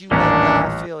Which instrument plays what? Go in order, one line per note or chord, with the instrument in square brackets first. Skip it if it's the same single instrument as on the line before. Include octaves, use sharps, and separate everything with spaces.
[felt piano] D#1 A#5 F#6 [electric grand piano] A1 [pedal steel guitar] A#3 C#4 C#5 [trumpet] D4